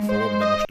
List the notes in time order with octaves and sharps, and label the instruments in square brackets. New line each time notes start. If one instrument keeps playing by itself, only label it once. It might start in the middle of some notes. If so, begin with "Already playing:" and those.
Already playing: [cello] G#3
[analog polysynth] C5
D#5